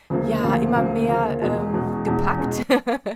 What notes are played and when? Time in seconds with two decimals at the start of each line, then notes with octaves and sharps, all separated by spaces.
0.10 D2 C#3 F3 A#3
0.43 D2 C#3 F3 A#3
0.76 D2 C#3 F3 A#3
1.08 D2 C#3 F3 A#3
1.41 E2 B2 G#3 C#4
1.73 E2 B2 G#3 C#4
2.06 E2 B2 G#3 C#4
2.38 B2 G#3 C#4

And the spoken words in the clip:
ja, immer mehr ähm, gepackt.